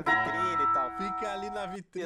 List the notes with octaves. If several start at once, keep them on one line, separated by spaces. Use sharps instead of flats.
E4 F#5 A#5